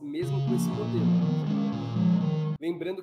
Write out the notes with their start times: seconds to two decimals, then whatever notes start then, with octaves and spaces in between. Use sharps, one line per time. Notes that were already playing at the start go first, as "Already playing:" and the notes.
0.22 C#3
0.47 F3 A#3
0.73 A#2
0.97 F3 B3
1.21 D#3
1.46 G#3 C#4
1.72 A#2
1.96 F3 G#3
2.21 D#3